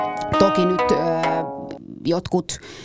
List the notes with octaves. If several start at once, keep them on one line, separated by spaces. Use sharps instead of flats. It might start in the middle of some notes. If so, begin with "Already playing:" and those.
Already playing: G#3 D#5 F#5 G#5
D#4
B3
C#3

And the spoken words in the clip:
toki nyt ö, jotkut